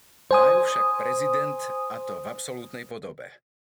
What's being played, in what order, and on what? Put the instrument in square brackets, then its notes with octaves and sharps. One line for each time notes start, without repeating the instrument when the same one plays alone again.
[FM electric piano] C5 G#5 D#6